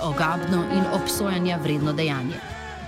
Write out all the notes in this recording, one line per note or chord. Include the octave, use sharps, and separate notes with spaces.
C#4
F3
F3
G#3
C#4
F3
F3
G#3
C#4
F3
F3
G#3